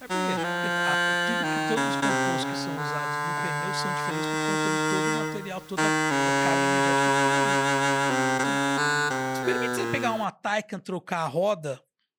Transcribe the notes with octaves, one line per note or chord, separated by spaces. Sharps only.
F#3
E3
F3
D#3
C#3
C#3
C3
C#3
D3
D#3
D#3
C#3
C3
C3
C#3
D3
C3
B2
A#2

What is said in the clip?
É por quê? Porque a- tudo que todos os compostos que são usados no pneu são diferentes por conta de todo o material, toda a carga energética que tem ali. Tudo. Experimente você pegar uma Taycan, trocar a roda,